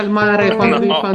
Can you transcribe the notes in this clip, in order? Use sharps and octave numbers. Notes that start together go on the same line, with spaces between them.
G#3
A3
A#3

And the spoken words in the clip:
al mare quando No. devi fare